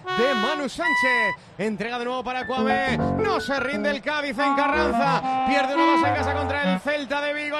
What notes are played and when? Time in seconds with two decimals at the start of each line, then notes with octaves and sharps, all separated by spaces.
0.07 F#4
0.84 B5
2.42 A6
2.57 A3
2.70 F#5
2.87 D#2
2.99 F#1
3.19 A4
3.39 F#6
3.58 F6
3.73 G#3
4.39 C#4
4.57 C#4
4.73 C#2
4.92 A#3
5.05 E3
5.23 C4
5.76 E4
6.04 G#2
6.16 F2
6.64 F#3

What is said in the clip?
de Manu Sánchez. Entrega de nuevo para Cuamé. No se rinde el Cádiz en Carranza. Pierde 1-2 en casa contra el Celta de Vigo.